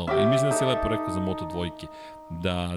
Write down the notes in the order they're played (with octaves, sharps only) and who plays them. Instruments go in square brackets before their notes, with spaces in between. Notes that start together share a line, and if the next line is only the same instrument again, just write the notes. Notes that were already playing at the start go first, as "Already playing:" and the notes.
[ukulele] C#4 G4 [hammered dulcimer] E5 D6
[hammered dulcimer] D#4 [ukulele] A4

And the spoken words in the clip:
ovo. I mislim da si lepo rekao za Moto dvojke, da,